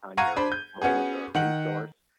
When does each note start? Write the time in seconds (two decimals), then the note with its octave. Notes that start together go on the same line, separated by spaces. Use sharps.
0.17 F5 F#5 A#5 C#6 G#6 D#7
0.36 D4 C5 B5
0.52 G6
0.82 B3 C#4 F#4 G#4
1.35 D#3 F#5 F#7